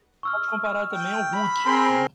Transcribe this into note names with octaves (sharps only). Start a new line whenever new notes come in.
C#6 E6 F6
G5
B5
C4 G#4 A#4 C6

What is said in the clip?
Pode comparar também ao Hulk. Né?